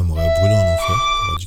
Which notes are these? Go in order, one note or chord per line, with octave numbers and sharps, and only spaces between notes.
E5
D6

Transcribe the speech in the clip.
elle m'aurait brûlé en enfer. Elle aurait dit